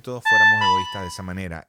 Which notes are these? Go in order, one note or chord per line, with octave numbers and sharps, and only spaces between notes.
A5
B5